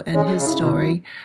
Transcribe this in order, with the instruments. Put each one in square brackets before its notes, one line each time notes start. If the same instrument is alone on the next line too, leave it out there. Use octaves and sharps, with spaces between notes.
[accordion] G#3 [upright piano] C#4
[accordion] C#3
[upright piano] E4
[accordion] B2
[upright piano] F#3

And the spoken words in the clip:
and his story,